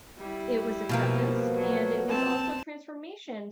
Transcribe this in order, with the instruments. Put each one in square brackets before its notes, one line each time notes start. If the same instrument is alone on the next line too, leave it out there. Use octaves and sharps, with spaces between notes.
[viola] G3 E4
[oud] B2 F3 A#3
[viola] F#3
C4 A5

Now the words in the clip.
It was acceptance and it was also transformation.